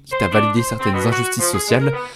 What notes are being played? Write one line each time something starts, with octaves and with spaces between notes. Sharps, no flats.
C5
D4
C5
C4
B2
F#4
F3
G#4
G#3
A#4
B3